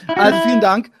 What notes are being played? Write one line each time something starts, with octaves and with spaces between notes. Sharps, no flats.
E4
F#4
C4
E4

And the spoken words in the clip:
also vielen Dank.